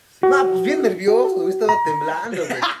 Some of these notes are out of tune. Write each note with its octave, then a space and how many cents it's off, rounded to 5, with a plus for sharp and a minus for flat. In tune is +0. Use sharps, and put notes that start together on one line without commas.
F#4 +25
F#4 +40
A#5 +30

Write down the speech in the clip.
No, pues bien nervioso, güey, estaba temblando, güey.